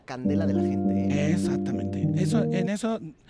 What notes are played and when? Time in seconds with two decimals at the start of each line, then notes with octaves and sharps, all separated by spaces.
0.24 G2
0.55 F4
0.84 G2
1.13 G2
1.43 F4
1.73 G2
2.02 D#3
2.31 A#3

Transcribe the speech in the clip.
candela de la gente, ¿eh? Exactamente. Eso, en eso